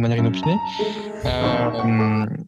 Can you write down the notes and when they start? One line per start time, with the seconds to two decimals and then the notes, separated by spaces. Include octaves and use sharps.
0.18 F#2
0.43 A5 A#5
0.79 G#3 A3
1.41 A#1 D#2 C3 C5 C#6
1.79 F#5 C#6
1.99 A4 F#5 D6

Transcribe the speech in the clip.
manière inopinée, euh,